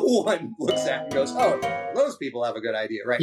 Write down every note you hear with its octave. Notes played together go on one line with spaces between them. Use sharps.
G#5
D#3 B3 C4 D#5 F#7
B3 E4 D5
C4 G4 C#7
A#4 B4 C#5 D#5 F5 G5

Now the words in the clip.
one looks at and goes, oh, those people have a good idea, right?